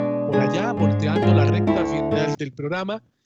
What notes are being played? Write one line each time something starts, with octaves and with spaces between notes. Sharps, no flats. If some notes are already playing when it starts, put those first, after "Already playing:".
Already playing: B2 G#3 D4 D5
B2 G#3 D4 G#4
G#2 G#3 D4
G#4
G#2 G#3 D4 F4
D2 D3 A3 E4
D3 A3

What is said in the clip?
por allá, volteando la recta final del programa,